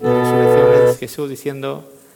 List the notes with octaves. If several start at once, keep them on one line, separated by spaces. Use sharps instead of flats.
B2 B3 A4